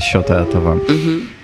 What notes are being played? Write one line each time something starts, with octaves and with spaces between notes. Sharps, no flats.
F5
C#5
G#4
E4
G4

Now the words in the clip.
счет этого.